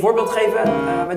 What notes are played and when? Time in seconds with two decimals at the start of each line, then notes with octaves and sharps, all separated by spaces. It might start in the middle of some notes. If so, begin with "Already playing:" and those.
0.18 A#4 B4
0.64 D#2 C#3 A#3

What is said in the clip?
voorbeeld geven? Eh, wij